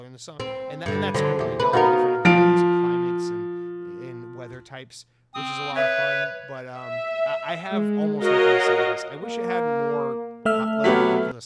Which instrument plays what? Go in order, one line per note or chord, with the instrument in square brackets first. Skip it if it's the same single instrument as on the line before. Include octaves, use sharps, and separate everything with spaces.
[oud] C4
G2 D3
[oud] D3 F#3 [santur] A4 C5
[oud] E2 G4
B4
[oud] B3 D#4 A#4 [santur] F#4 D#5 F5
[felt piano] F3 F5 D7
[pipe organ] C4 D#6
[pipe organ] B4 C#5 [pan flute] E5
[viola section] E5
G#3
F#4 A#4 C#5 D#5 F5 F#5
[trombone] A#3
[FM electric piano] A3 E5 F6 [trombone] A4
[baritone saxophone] F#3 [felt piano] B3 G4 B6